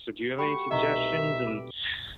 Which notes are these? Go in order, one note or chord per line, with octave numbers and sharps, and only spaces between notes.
A3 F#4 G4 B5 C#6
C2 B2 D#4 D#5 E5 A#5 C#6
B5 D6